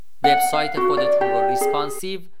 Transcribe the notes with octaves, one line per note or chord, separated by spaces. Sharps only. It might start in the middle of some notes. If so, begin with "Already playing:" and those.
F#5
F5
F#4
D5
G4
G#4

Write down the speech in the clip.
وبسایت خودتون رو responsive